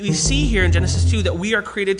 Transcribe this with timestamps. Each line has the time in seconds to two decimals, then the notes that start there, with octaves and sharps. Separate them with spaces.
0.08 D#3
0.26 G#1
0.43 G1
0.61 F2
0.78 C3
0.95 F2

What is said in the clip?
we see here in Genesis 2 that we are created